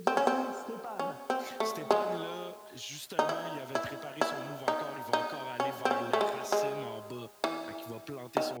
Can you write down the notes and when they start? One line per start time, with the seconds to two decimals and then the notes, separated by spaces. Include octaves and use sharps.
0.07 C4
0.17 C#4
0.27 C4
0.99 C#4
1.30 C4
1.60 A3
1.91 G#3
3.19 D#4
3.29 E4
3.75 E4
4.21 E4
4.68 D#4
5.13 D#4
5.60 C#4
5.85 C4
5.91 C#4
6.13 A3
6.21 G#3
6.52 G#3
7.44 E3
8.37 D#3